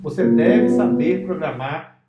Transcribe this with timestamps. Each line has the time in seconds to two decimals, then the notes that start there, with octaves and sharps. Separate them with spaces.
0.20 A#2 A#3
0.38 A#3
0.46 B3
0.69 B3